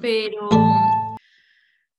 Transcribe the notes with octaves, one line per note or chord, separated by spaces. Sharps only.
A1 A3 D5 A5